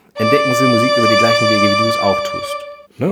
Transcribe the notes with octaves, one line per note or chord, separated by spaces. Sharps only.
D5 D6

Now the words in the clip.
entdecken sie Musik über die gleichen Wege, wie du es auch tust. Ne?